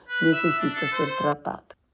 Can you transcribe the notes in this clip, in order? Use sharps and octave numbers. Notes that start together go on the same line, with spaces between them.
B4
E5
D4
A4
C5